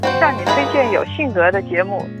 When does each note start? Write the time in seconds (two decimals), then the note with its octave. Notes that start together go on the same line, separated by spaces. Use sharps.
0.03 C4 F#4 C5
0.47 A#3 D4 G#4 B4 E5